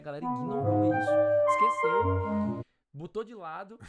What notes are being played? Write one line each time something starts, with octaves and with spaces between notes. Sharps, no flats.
B3
C#3
G#2
G5
D5
C6
A#4
F#2
G#3
A#2